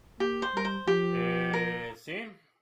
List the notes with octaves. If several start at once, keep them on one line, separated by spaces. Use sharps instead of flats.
A#3 G4
C5
G3 A#4
C5
F3 G4
A#4